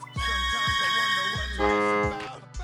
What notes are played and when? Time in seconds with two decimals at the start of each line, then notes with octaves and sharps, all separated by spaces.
0.18 C#6 G6 G#6 A#6
1.59 G#2 G#4